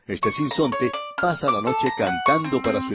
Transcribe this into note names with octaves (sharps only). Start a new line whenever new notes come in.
C#6
A#5
C#5
D5
F6
D6
A4
A#5
F#5
C#6
C4
C4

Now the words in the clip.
este sinsonte, pasa la noche cantando para su